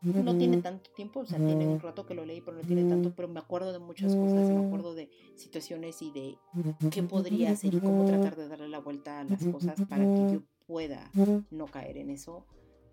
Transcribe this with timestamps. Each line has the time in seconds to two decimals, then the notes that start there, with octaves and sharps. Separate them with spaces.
0.03 F3
0.13 G3
0.25 F3
1.29 F3
1.35 D#3
2.62 D#3
2.67 F3
3.99 G3
6.54 F3
6.63 D#3
6.80 D#3
6.97 F3
7.14 G3
7.29 G#3
7.38 A#3
7.46 G#3
7.63 G3
7.71 F3
7.81 G3
9.28 G3
9.40 D#3
9.44 F3
9.60 F3
9.77 G3
9.90 G#3
9.93 G3
11.15 G3
11.26 G#3